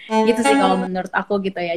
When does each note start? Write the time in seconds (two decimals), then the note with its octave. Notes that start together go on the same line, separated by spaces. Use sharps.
0.11 A3
0.45 C#4
0.61 B3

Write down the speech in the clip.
Gitu sih kalau menurut aku gitu ya.